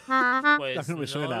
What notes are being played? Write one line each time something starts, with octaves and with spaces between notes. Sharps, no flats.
C4
B3
C4
D4